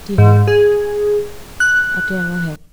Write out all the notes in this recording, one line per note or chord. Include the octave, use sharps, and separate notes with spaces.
G#2
G#4
F#6